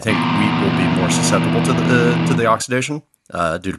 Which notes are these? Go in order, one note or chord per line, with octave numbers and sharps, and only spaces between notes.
E2 A#2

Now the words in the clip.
think wheat will be more susceptible to the uh, to the oxidation uh, due to